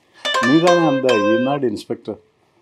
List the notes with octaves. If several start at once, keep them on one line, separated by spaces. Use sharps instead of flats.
D5
C5
D5
C5
C5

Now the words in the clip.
നീ താനാ എന്താ ഈ നാട് ഇൻസ്പെക്ടർ